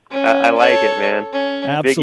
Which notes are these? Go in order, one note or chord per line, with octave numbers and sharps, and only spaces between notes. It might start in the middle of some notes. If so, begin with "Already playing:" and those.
C#4
A4 C#5
C#4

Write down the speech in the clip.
I, I like it, man. Absolutely.